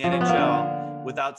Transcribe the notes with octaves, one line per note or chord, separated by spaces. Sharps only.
F3
C#4
B3
A#3
D3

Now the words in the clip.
NHL without